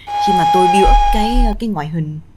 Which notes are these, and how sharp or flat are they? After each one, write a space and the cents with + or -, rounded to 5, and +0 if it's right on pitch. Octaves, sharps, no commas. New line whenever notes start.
G#5 -15